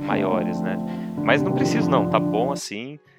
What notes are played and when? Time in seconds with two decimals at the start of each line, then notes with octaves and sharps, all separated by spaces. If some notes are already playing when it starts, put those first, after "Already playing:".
Already playing: D3
0.10 A3 C4
0.32 F3 A3
1.17 D3
1.29 C3
1.39 C3
1.50 D#3 G3
1.60 D3 F3
1.82 D3
2.04 D3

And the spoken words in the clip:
maiores, né. Mas não preciso não, tá bom assim.